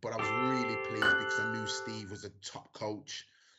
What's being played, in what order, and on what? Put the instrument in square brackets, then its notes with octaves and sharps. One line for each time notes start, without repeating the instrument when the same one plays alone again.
[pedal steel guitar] G4 A4 C5
[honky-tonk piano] F#6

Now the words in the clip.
But I was really pleased because I knew Steve was a top coach.